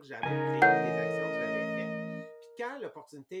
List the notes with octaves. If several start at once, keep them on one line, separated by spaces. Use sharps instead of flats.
C#3 D#4 A#4 G#5
E3 A3 C#4 D#5 F#5 G6